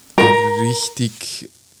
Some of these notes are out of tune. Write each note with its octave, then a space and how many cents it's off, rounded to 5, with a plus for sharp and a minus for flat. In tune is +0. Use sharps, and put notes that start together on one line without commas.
A#4 +20 A#5 -5